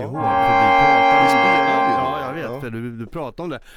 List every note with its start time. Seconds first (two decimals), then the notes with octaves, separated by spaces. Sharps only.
0.15 A#3 C#4 G5 C6